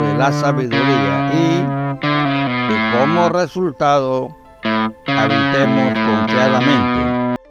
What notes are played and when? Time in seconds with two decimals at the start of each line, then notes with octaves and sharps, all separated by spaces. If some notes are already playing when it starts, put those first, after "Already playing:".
Already playing: D3
0.73 C#3
2.03 D3
2.25 C#3
2.47 B2
2.69 A2
4.65 A2
5.08 C#3
5.30 C#3
5.63 A2
5.95 A2
6.28 A2
6.60 B2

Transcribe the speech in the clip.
de la sabiduría y que como resultado habitemos confiadamente.